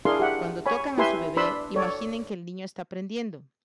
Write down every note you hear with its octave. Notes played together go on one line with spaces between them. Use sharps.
D4 E4 G#4 A#4 F5 C6
G4 E5 F#5
C#5 G#5 B5
E4 G4 B4 E5 G#5 C6
D4 B4 D5 B5 C6 E6
A4 C#5 D5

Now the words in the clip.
Cuando tocan a su bebé, imaginen que el niño está aprendiendo.